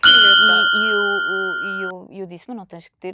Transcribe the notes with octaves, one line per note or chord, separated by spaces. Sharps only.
F6 F#6 F#7 G7